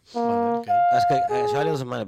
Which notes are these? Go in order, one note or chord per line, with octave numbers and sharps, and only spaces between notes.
A#3
F5
G#4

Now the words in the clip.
vale, ok. És que això era la setmana